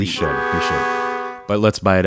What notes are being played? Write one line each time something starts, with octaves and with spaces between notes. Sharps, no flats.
B3 G4 G#4 C#6